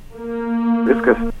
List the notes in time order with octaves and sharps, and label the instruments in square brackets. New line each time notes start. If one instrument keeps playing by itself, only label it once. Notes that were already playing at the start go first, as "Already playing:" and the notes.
[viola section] A#3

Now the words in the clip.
viskas